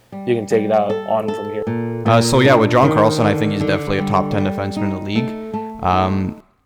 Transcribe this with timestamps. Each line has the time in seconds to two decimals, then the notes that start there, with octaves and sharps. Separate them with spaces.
0.12 G3
0.51 G3
0.90 A4
1.28 A4
1.67 A#2
2.06 A#2
2.45 D4
2.83 D#3
3.22 D3
3.60 D3
3.99 G3
4.38 G3
4.76 D#4
5.15 A3
5.54 A3
5.93 D#4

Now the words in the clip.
you can take it out on from here. Uh, so yeah, with John Carlson, I think he's definitely a top ten defenseman in the league. Um,